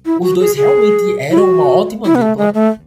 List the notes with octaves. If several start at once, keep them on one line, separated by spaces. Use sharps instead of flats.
E4
F#4
G#4
G#4
E4
F#4
E4
B3
A3
G#3
A3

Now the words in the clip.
Os dois realmente eram uma ótima dupla.